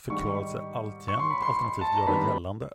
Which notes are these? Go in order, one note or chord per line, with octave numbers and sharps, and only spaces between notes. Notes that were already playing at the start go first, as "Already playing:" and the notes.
G#2 D#3 G3 C#6
C#6
C6
B5
C6
A5
A#5
D#3 G3 B3 B5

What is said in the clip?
förklarat sig alltjämt alternativt göra gällande